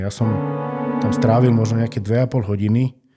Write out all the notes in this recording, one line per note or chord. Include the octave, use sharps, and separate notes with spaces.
D3 A#3 B3 C#4